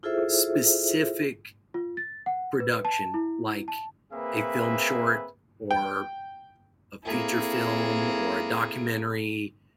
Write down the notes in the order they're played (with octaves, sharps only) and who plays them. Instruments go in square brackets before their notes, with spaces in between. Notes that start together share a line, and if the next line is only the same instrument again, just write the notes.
[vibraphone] E4 F4 G#4 A4 C5 E5
[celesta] F4
A6
F#5
B4
A5
E4
A5
[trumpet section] A#3 C4 G#4 B4 E5
[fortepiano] G5
[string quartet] A#3 C4 E4 G#4 A4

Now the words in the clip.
specific production, like a film short or a feature film or a documentary